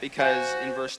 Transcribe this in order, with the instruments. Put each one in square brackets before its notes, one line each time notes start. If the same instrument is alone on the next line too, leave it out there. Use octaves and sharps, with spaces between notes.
[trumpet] F#4 [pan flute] C5 [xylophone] F5 G6 [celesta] G#5 C7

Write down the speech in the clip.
because in verse